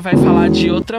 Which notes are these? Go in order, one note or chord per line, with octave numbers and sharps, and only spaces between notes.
E2 D#3 G#3 C#4 F#4